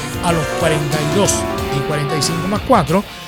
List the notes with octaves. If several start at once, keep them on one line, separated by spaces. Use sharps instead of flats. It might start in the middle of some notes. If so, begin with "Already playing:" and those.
Already playing: D3 B3
F3
B2 D5
C5
B2 F#4
E4
F3 F4
A2 F#4
E4
C#4 F4
E4
A3 F4
F#4
F#3 G4
C#3 G4
A#2 G4
C#4 F#4
C#3 F#4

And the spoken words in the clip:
a los 42 y 45 más 4